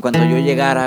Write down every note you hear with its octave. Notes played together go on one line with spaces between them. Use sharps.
E3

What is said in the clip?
cuanto yo llegara,